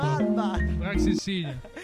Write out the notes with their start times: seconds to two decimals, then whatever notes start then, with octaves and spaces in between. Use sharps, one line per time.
0.03 D3 G4
0.20 G#3 A3 F4 D#5
0.57 D2 E3 A#6
0.95 A#1 A3 D#4 F4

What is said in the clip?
Alba. Brax Insigne.